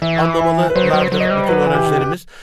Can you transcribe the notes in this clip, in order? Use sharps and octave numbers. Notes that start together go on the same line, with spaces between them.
E3 E5
E5
B4
F#3 C5
F#3
C5
F#3
D#5
C5
G3
F#3 B4
E3
G4
D#3
G4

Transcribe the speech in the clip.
anlamalılardır bütün öğrencilerimiz.